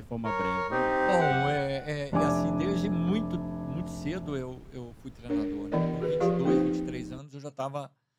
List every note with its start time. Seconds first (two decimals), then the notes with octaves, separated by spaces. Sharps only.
0.24 A#4 C#5
0.71 C4 D#4 G4
1.20 F#5
2.12 F1 D4 E4 G#5 D6
5.29 D4 A#4 C#5
5.72 E3 B3 E4 A#4 D5 D#5
6.00 F#4 G#4 B4
6.20 F3 F4 G4 D5 F5
6.45 A#3 C4 D#4 F4 G4 C5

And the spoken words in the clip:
De forma breve, vamos. vamos Bom, é, é, é, assim, desde muito muito cedo eu, eu fui treinador. Né? Eu com 22, 23 anos eu já estava